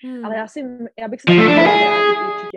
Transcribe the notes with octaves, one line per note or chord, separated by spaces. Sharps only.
F3
A3
D4
E4
G#4